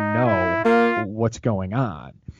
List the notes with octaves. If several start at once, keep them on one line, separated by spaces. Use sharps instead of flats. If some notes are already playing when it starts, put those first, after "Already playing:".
Already playing: D#4
E4
A#3 F4